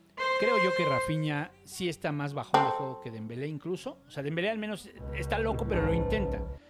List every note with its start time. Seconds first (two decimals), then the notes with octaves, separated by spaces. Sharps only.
0.18 C5 C6
2.54 C4 A4
4.98 C#2 B2
5.74 A#1 G#2 C#3 B4 C5 A5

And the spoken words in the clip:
Creo yo que Rafinha sí está más bajón de juego que Dembélé incluso. O sea, Dembélé al menos está loco, pero lo intenta,